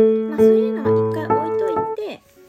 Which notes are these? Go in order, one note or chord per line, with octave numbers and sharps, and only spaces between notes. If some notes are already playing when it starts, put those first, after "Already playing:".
Already playing: A3
A3
A2
A4
A4